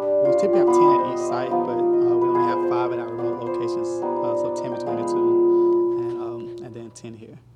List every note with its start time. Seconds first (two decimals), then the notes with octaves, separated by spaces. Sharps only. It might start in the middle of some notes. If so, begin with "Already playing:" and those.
Already playing: G3 D4 G4
0.25 F4
0.39 F4
0.53 G4
0.67 B3 F4 B4
0.88 D#5
0.99 C5
1.09 D#5
1.20 D#5
1.29 F5
1.40 G5
1.50 F3 B3 D#4 F5
1.93 D#5
2.21 B4
2.34 B3 F4 G#4
2.49 C5
2.63 C5
3.18 B3 F4 D5
3.33 D5
3.46 C5
4.02 G3 B3 D#4
4.44 D5
4.58 D#5
4.72 G5
4.86 F3 G#3 B3